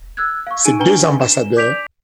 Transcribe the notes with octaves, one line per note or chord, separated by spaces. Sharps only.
E6 F#6 G#6
F5 C#6
D#4 G#4 G#5 D7 D#7
D4 B4 G5 G#5 A#5 G7
E7
D5 D6 G6 B6 D7 F7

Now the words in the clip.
ses deux ambassadeurs,